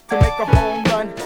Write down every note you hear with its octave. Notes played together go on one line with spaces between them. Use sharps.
D5 F#5 A5 D6 G#6
C#4 A4 B4 G#5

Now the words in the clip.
to make a home run.